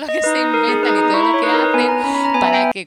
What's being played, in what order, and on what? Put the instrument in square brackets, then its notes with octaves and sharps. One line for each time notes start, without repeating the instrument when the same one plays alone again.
[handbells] D#5
[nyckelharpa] D#4 [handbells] B4
[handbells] A#4
G#4
[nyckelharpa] D#4 [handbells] B4
[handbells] A#5
[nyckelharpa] E4 [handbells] C#6
[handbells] B5
C#5
[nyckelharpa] D#4 [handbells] B4
[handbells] A#4
B4
[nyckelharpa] B3 [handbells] G#5
[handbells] A#5
[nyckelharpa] C#4 [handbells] B5
[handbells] B5
A#5
[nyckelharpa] B3 [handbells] G#5
[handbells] E5
G5